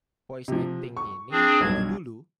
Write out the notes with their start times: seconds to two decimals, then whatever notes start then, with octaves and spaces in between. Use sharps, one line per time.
0.48 C3 F3
0.97 C#6
1.31 C4 D4 G#4
1.61 B1 G2 G#6